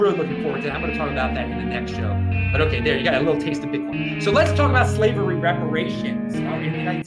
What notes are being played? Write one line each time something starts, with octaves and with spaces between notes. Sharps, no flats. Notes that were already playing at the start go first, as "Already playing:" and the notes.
Already playing: F3
C4
A3 B3
A#3
B3
D2
A#3
D2
F#3
F#2
C2 A3
A#2
D4
D4
D#3 G#3
G3
G#3
F#2
C3
D#3
A#2
A#2
D#3 G3
F3
E3
D#3 A#3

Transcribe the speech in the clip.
really looking forward to that. I'm going to talk about that in the next show. But okay, there you got a little taste of Bitcoin. So let's talk about slavery reparations uh, in the United